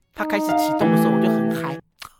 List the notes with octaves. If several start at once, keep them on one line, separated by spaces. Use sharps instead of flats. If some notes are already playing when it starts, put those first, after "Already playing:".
D#4
F5
E3 A3 G4